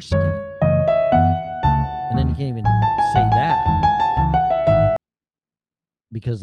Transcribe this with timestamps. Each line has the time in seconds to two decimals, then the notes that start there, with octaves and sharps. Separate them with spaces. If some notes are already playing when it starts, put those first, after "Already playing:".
0.11 F#2 D#3 G#3 C#5
0.62 F#2 C#3 E3 A3 D#5
0.88 E5
1.12 F#2 E3 B3 F#5
1.63 C#2 C#3 E3 A3 A5
2.14 D#2 D#3 A3
2.64 A1 A2 F#3 G#5
2.82 A5
2.98 G#5
3.15 A1 A2 G#3 F#5
3.32 G#5
3.49 A5
3.66 F#1 E2 D#3 G#3 A5
3.83 G#5
4.00 A5
4.17 C#2 C#3 E3 A5
4.34 F#5
4.50 E5
4.67 A1 G#2 D#3 E5